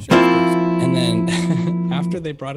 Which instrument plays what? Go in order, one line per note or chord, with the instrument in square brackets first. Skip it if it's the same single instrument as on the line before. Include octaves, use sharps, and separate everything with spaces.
[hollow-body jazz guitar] F3 A#3 C4 E4 F4